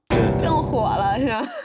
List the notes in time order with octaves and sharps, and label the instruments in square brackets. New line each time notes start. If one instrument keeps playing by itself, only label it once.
[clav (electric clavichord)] G1 C2 A#2 E3 F#3 G3